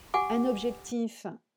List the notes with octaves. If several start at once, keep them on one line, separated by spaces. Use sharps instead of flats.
G4 F#5 G#5 D6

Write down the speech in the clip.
Un objectif